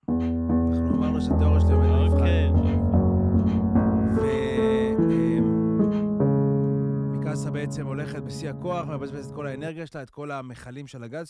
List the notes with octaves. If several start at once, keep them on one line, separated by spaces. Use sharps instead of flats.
E2
E2
E1
E1
G#4
C#4
F#1
F#2
A1
A1
A3
A3
E3
A2
G#3
C#3